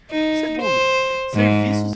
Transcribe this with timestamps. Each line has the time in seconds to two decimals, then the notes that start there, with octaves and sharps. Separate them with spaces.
0.11 D#4
0.62 C5
1.34 G#2